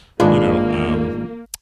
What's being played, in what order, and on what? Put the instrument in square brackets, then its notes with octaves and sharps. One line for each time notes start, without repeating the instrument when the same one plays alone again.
[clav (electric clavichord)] G#1 D4 B4 [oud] G#3 [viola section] A#3 [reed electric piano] F4